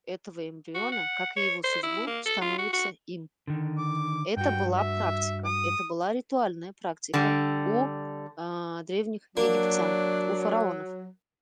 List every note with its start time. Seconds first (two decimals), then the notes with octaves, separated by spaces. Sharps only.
0.75 F#4
0.92 F#5
1.36 C#5
1.64 C5
1.83 E4
2.07 A#3
2.26 A4
2.41 F4
2.58 F#4
2.73 F#4
3.47 D3 D#3
3.78 D6
4.37 G2 F#4 G5
4.78 E5
5.45 D#6
7.14 D3 G3
9.37 F#3 A#3 D4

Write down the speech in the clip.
этого эмбриона, как и его судьбу, становится им. Это была практика, это была ритуальная практика у э, древних египтян, у фараонов.